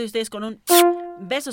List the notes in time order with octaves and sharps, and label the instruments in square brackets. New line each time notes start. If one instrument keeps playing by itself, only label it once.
[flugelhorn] F4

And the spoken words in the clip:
de ustedes con un beso